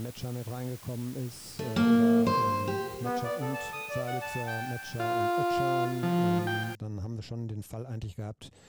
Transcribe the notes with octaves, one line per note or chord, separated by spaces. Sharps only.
A3
A#3
C5
G4
B3
D5
A4
A5
D#6
D5
F#5
A5
G5
F4
F3
G5